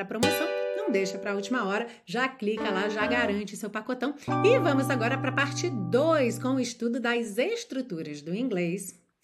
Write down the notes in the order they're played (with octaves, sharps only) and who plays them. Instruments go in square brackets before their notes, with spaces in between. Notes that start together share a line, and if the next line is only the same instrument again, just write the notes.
[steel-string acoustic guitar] G4 B4 D5 G#5
[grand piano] A3 D4
[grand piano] F2 C#4 G6 [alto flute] D#5
[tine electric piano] B2 D4 G5 D6